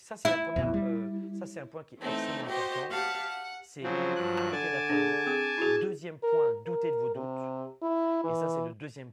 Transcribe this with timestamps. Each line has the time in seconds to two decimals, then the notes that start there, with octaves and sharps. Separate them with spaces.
0.25 E4
0.56 D1 F2 B2
0.74 G3
1.99 E3 A3 C4 D#4
2.46 F#4 G4 C5 D#5
2.90 G4 F5 F#5 A5
3.26 F#5
3.83 C#3 F3 F#3 C4
4.15 G2 F#3 F#6
4.52 D3 G#5 A5 D6
4.89 D4 G#4
5.26 C4 G#4
5.58 E4 F#4 G#4
6.23 A#4
6.66 A#4
7.15 C3
7.82 E4
8.24 E3